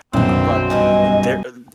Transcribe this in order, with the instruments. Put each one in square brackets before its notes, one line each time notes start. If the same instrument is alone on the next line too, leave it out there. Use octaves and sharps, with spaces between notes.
[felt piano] B1 F#2 D#3 [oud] B2 D3 [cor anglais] C4
[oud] G2 E3 G3 [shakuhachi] D#5 [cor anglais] G#5